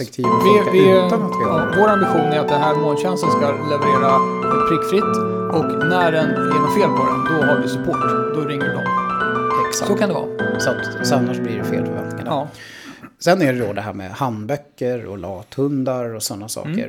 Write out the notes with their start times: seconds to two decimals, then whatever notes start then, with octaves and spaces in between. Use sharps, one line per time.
0.24 B2 F#3 A3 C6
0.32 B5
0.41 C6
0.83 B2 F#3 A3
1.32 C6
1.43 A2 G3 B3 D6
1.58 F#6
1.73 G6
1.88 E6
2.03 B2 F#3 A3 G5
2.18 F#5
2.48 A5
2.63 D3 A3 B5
3.22 A2 G3 B3 C6
3.82 B2 F#3 A3 C6
3.95 D6
4.09 C6
4.42 B2 A3 E6
4.51 D6
4.60 E6
4.97 E6
5.01 A2 F#3 A3 D6
5.61 C3 F#3 A3 E6
5.81 F#6
6.01 A6
6.21 C3 F#3 A3 G6
6.36 E6
6.51 C6
6.67 B5
6.81 C3 G3 B3 B5
6.97 C6
7.11 D6
7.26 G6
7.41 C3 G3 B3 F#6
7.93 D6
8.00 B2 A3 E6
8.60 B2 F#3 B3 G6
8.86 C6
8.97 D6
9.10 E6
9.20 B2 A3 F#6
9.35 D6
9.51 C6
9.64 A6
9.80 B2
9.85 A3
10.39 A2 G3 B3 G6
10.55 G6
10.60 F#6
10.79 G6
11.00 B2 F#3 B3
11.59 A2 E3 B3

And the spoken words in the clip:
effektiv och funka vi, vi, utan att vi har ja, det. Vår ambition är att den här molntjänsten ska leverera eh, prickfritt. Ja. Och när den är något fel på den, då har vi support. Då ringer du dem. Exakt. Så kan det vara. Så, att, så annars blir det fel förväntningar. Ja. Sen är det då det här med handböcker och lathundar och sådana saker.